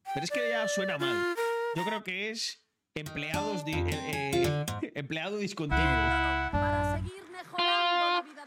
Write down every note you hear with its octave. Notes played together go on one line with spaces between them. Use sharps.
G5
D5
F4
A#4
A#5
D#3
D4
F2
C4
G#5
F4
D3
G#2
C#2 E4 F#5
A1 F#2 D4
F4